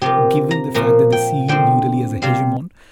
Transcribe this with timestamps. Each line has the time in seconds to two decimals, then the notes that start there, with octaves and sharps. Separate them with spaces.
0.02 C3 F3 A#3 G4
0.51 A#5
0.74 A#2 F3 A#3 A#5
1.12 G5
1.48 D3 F3 C4 G5
2.22 C3 G3 C4 F5